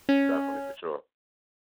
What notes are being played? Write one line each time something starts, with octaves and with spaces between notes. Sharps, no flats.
C#4